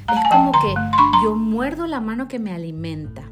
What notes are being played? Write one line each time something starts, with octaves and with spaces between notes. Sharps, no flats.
A3 A#5
A5
G#5
F3 G5 A5
D3 A#5 C6
A3
C6
D4 B5 C#6
A#5 C6